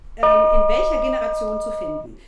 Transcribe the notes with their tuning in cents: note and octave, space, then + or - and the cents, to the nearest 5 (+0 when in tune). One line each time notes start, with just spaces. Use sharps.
D#5 +0 A#5 +45 D6 +45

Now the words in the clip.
ähm, in welcher Generation zu finden.